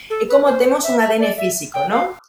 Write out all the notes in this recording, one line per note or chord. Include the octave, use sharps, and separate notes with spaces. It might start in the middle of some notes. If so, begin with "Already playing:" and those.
A4
B4
C5
C5
E5
E5
D5
E5
G5
F5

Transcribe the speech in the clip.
é como temos un ADN físico, non?